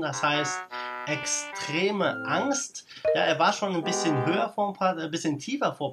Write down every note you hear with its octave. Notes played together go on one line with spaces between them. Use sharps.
G#2
F#3
B2
D4
G3
A2 C4 F6
A#4 D#5
G#3 B3 G4